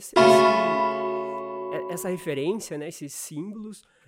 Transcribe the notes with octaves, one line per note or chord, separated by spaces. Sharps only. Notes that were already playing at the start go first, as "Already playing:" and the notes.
C#3 A3 F4 F#4 B5 C#6